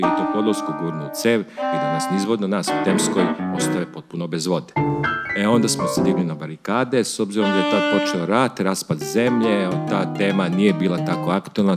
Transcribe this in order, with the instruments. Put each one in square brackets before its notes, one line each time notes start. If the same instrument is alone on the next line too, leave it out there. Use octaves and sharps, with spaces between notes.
[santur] D4 D#4 D5 G5
[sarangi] C4 [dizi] D5
[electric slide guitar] D#3 D4 F#4
A#2 D#3 E3 G#3 A3
A#3 B3 D4 D#4 G4 E5
F#2
D#3 F#3 B3
[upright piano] C#2 D3 A5 C7
E6 F6 G6 G#6 C7
B6 C#7
C#3
A#4 C5 D5 C6 C#6
E3 F#3 G3 C4 E4 F4
[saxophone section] D4
[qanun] G4
D4
F4
D#3
B3
F5
G#5
D5
D#4
D#3
C5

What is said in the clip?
i to plodlovsko gurnu u cev i da nas nizvodno nas u Temskoj ostave potpuno bez vode. E, onda smo se digli na barikade, s obzirom da je tad počeo rat, raspad zemlje, ta tema nije bila tako aktualna,